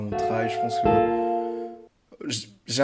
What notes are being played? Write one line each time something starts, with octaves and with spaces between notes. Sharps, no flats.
A3 F#4 F5
A#3 F4 A4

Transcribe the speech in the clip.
on travaille, je pense que j'ai